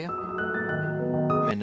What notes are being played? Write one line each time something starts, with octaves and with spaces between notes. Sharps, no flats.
F#3 E6
D#6
F#3
E6
A3 F#6
A2 A6
D#3 F#6
F#3
B3
D#3
C#3 D#6